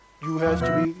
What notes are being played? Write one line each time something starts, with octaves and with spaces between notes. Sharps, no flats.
D6
D#2 G#2 F3 F5 F#6
B2 F3 B4 E5 E6 A#6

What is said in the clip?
you have to be